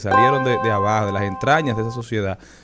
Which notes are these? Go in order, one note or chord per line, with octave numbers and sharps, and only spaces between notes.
C5 G5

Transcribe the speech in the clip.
salieron de, de abajo de las entrañas de esa sociedad